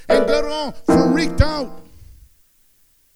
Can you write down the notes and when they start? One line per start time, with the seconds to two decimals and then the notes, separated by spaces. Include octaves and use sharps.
0.10 A3 G#4 A#4 B4 D5 E5
0.28 A#4 E5
0.88 E3 F3 A#3 C4 D#4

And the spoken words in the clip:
and get all freaked out.